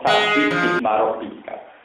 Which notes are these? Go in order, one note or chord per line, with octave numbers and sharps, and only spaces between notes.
G#3
F3